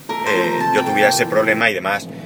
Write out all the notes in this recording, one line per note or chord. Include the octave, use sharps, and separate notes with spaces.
A3 A#4
C5
F3
A#5
C3 A5
A#3 G5
A#3
E3